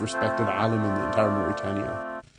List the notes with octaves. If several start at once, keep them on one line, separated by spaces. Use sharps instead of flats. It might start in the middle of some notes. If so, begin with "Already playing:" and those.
Already playing: A3 C4 F4
C5
A4
A3 C4 F4 D5
A3 C4 F4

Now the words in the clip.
respected alim in the entire Mauritania.